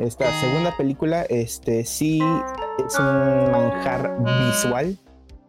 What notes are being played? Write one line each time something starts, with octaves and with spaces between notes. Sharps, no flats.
D#3 G#4 A#5 C7
C4 C6 B6
A4 D5 A#5
C#4 C#5 D6 F6 F#6
F#3
G#3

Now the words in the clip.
esta segunda película, este sí es un manjar visual